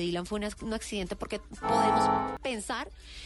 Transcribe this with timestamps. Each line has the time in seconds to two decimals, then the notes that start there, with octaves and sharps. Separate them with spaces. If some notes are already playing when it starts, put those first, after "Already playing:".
1.62 G#2 E3 C4 A4